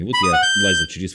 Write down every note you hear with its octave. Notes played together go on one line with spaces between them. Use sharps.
B5
D#6
F#5
G6